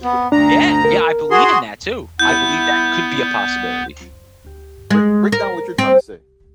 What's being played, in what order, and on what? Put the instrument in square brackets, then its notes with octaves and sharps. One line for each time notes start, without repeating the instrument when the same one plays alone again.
[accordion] B3
[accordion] D2 A#5 [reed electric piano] D4
[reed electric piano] A#4
[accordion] F#4 G#4 C6
[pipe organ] B3 [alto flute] E4 [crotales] G6
[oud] G#3
A#4
C4